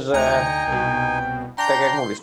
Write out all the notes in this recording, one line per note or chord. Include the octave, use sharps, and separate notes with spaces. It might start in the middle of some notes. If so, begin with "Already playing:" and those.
D2 D#4 G5 G#5 A#5 C#7
C2 B2
D4 G5 A#5 C6 G6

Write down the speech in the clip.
że tak jak mówisz,